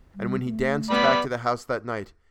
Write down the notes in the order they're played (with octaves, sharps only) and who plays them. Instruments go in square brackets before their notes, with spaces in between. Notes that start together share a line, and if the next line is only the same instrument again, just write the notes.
[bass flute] G3
A3
[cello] B3 [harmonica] D5 B5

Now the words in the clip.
and when he danced back to the house that night,